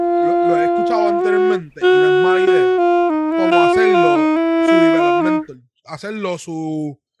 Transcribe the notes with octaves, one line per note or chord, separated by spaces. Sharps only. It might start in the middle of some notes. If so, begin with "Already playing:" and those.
Already playing: F4
F#4
F#4
F#4
F4
D#4
E4
F4
F#4
F4
D#4
E4
E4
F4
D#4